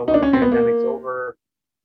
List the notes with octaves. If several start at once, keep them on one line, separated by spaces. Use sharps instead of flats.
D#4
D4
C#4
C4
B3
A#3